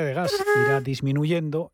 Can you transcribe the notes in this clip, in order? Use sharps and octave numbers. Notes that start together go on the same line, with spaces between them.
C#5
G#4
G4
G#4